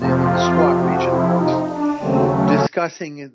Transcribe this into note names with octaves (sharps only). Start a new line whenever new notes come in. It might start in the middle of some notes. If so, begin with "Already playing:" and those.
Already playing: F2 C3 F3
F4
F#4
E4
D#4
D4
D#2 C#3 F#3 A3 C4
C#4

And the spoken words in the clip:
the in the SWAT region, discussing